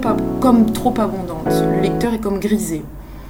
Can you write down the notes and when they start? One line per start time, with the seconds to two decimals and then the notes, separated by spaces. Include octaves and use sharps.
0.05 B2 F#3 C#4 E4 A4
1.46 E3 A3 C#4 F#4 B4